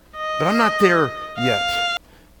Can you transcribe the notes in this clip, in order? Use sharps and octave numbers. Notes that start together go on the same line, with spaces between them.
D#5
F5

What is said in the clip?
But I'm not there yet.